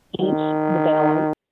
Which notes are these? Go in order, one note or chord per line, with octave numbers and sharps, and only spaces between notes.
D#3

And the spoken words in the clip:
since the bailout